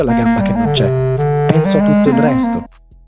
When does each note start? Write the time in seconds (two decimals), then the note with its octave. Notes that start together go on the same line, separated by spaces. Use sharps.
0.09 A#3
0.24 A#3
0.40 G3
0.56 A#3
0.66 D3
0.76 C3
1.18 D3
1.50 D#3
1.65 G3
1.81 G#3
2.06 C4
2.13 A#3
2.28 C4
2.44 A#3